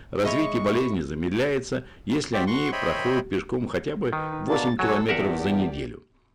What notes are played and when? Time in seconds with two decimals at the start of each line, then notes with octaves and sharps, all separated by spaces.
0.25 G#3 G#4 C#5 D#5 E5 B5 C#6
2.33 F#4 G4 C5 D5 E5 G5
2.47 F#4 F#5 C6 C#6
2.72 C5 C#5 D#5 E5 G5 B5
4.13 D#3 D#4 B4
4.49 B2 A#3 D4 A6
4.79 F#3 A4 C#5 F#5 G#5 E6
5.09 E2 G4 A#4 D5 E5 F#5